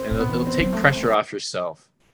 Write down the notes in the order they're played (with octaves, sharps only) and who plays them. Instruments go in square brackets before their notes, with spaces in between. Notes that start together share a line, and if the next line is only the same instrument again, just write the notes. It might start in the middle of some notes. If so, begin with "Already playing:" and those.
Already playing: [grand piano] C4
[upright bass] A2
[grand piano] B3
[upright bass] E3
[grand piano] C4
[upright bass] F#3
A3
B3
A3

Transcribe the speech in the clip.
And it'll, it'll take pressure off yourself